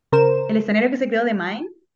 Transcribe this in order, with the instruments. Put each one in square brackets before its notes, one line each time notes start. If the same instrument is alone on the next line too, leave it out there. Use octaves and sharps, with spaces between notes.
[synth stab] C#3 A#4 C5 E7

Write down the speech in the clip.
el escenario que se creó de Mine,